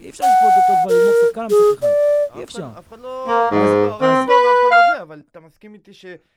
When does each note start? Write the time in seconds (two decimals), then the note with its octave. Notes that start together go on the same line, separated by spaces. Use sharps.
0.22 F#5
0.89 A#4
1.50 G#4
1.82 D5
3.27 A#3
3.51 G#2
4.00 C4
4.28 B4
4.71 F5